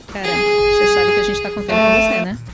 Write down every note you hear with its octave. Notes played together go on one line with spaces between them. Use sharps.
G#4
A3